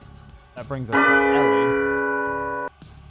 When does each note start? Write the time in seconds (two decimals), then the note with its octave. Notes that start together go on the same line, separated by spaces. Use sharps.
0.92 C#3 B4 D5